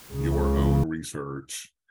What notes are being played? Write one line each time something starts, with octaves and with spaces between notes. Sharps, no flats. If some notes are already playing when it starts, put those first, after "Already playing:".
C#2 C#3